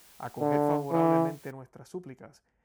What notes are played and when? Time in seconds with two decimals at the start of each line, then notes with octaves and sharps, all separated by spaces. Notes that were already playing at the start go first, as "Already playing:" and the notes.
0.41 D3
0.91 E3